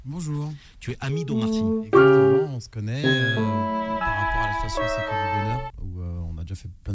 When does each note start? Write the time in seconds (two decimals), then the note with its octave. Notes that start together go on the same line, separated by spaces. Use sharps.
1.09 G#4
1.28 A3
1.93 C#3 G4 D6 F6
3.04 C3 C4 G#6
3.37 F#3 A3 E4
4.01 G#5 E6
4.77 D#4 C#5 E5
5.10 A4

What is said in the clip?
Bonjour. Tu es ami d'Omar Sy. Exactement, on se connaît euh, par rapport à l'association C'est que du bonheur, où euh, on a déjà fait plein